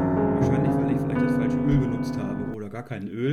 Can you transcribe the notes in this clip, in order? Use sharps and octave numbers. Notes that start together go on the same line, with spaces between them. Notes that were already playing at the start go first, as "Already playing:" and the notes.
Already playing: G#1 F#2 F3
G#3
G#1
C#3
C#3
B3